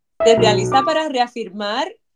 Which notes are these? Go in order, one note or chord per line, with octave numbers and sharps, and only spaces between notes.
E5
B1
D6